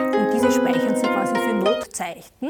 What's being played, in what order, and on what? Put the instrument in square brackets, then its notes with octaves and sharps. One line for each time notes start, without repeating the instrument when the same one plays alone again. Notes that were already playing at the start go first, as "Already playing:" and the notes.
Already playing: [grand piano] C4 [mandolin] D#4
[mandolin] G#4
[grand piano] B3
[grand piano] C4 [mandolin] B4
[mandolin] D#4
F4
A#4
D#5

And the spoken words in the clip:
und diese speichern sie quasi für Notzeiten.